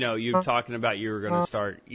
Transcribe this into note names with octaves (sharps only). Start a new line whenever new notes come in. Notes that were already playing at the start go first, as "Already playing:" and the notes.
F#3
F3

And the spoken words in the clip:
know, you talking about you were going to start.